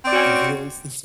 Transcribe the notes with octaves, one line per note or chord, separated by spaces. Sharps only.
C4 C#4 F#4 D5